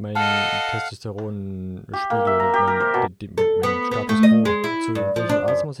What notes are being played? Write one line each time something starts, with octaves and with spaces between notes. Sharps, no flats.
A4 D#5 F5 F#5 A5 F6
G4
A#3
E5
A#5
G4
A#4
C5
B2
A4
B3
B3
A3
D#5
G#3
E4
G2
F3
D4
F#2